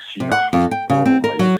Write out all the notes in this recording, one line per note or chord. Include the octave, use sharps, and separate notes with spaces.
C3
F#5
F2
G5
C#3
C4
A#4
F#3